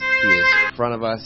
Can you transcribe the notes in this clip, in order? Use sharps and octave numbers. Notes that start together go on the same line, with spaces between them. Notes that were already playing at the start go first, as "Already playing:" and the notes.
Already playing: C5
C5
G#4